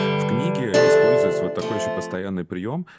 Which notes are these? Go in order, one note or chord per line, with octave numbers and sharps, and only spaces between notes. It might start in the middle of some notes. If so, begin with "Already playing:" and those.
Already playing: G2 D3 G3
D2 C3 F3 A3 D4
F2 F3 A3